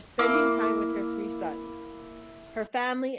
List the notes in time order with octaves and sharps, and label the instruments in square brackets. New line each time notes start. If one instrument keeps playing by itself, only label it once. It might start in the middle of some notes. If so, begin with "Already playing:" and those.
[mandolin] A#3 D6 E6 [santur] E4